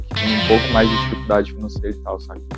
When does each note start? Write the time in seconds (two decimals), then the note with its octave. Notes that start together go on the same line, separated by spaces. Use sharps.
0.17 A3
0.27 G3
0.37 F3
0.46 C3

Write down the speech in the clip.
que tem um pouco mais de dificuldade financeira e tal, sabe?